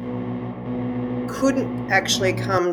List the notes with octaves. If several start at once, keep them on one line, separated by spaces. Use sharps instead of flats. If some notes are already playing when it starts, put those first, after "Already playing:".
Already playing: B1 A#2 F#3 B3
B1 A#2 F#3 B3
B1 A#2 F#3 B3
B1 A#2 F#3 B3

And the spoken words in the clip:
couldn't actually come